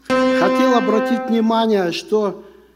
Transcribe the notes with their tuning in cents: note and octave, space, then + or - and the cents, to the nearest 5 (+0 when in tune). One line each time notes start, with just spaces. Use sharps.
C4 -25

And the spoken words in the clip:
хотел обратить внимание, что